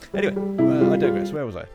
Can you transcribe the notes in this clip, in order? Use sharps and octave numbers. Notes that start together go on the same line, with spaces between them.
G3
G3
C3 E4
G3 F4
G3 F4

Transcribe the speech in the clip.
Anyway, uh, I digress. Where was I?